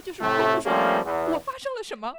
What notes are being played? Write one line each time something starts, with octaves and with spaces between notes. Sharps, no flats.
A2 C3 A3
F3 G3 A3 A#3 C4 C#4
E2